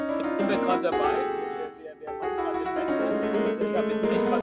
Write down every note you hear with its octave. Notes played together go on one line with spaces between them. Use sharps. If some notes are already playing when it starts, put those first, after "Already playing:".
Already playing: C#4 D#4
D4 E4
D#4 F4
C4 D4
A#3 C4
E4 F#4
F#4 G#4
G4 A4
G4 A4
G4 A4
F#4 G#4
E4 F#4
E4 F#4
E4 F#4
D#4 F4
C#4 D#4
A3
G#3
A3
G#3 A#3
A3
G#3
A3
A3
G#3 A#3
A3 B3
B3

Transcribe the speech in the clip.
sind wir gerade dabei. Wir, wir, wir, wir machen gerade den Backtest und äh, ja, wir sind eigentlich gerade